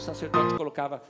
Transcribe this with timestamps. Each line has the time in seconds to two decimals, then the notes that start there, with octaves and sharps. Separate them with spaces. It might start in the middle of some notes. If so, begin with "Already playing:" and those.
Already playing: G#1 G2
0.34 A#2 F3 C6 D#6